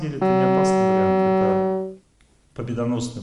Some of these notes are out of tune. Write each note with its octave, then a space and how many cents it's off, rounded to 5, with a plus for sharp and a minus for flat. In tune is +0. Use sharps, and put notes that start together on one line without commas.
F#3 +40